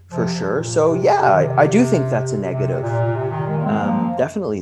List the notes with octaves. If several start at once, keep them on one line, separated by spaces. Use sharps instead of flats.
C3 F3
A#2
C3
C3
D#3
C3
C3
A#2
C3
A#2 D#3
D#3 G#3
A#3
G#3 C4
F3 A#3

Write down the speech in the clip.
for sure. So yeah, I, I, do think that's a negative. Um, definitely.